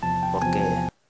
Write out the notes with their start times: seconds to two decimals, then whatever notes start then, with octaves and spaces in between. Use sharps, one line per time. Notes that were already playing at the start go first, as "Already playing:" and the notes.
0.03 E2 C3 F3 A5
0.23 G5
0.41 E2 C3 F3 G#5
0.61 G#5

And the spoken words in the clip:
Porque